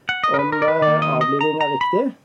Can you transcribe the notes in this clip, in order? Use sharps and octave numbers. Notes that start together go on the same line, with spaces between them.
F#5
D#5
A#4
B4
A#4
D5
B4
D#3 D5
A#3
D#5
D#5
A#5
A#5
B5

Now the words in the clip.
om eh, avliving er riktig.